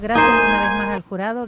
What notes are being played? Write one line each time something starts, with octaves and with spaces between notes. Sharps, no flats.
A#3 D#4 C5 G#5